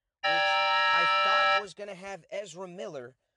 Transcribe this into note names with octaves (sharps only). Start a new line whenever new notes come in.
D5 G5 A#5 E6 G#6 A#6